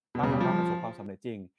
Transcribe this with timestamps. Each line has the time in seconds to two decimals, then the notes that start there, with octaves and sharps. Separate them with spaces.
0.15 B2
0.23 C#3
0.32 G3
0.40 F3